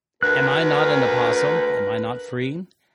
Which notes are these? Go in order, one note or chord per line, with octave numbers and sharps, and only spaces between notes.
D2 A#4 B4 F#6